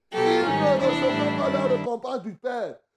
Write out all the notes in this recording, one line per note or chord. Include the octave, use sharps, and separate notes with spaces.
B2 F#3 G4 A4
G#2 D#3 G3 C#4 D#4
F2 C3 E3 D4 E4
A2 E3 G3
G2 D#3 G3 D4 E4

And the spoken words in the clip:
ils ne recevront pas leur récompense du Père.